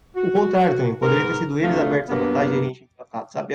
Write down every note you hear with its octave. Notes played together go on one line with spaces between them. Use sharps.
F#4
G#2 B3 A#4
D2 C3 F3 A3 F4
G2 F#3 A#3 B3